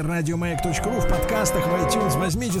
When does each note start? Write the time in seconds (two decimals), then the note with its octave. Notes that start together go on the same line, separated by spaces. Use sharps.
0.49 F3 G3 F5 F#5
0.86 D#3 F#3 B3 C5 C6
1.63 D#2 A3 F#5